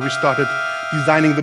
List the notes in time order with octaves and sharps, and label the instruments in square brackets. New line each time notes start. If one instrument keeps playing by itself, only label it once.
[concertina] E5 F5 G5 D6 D#6 F6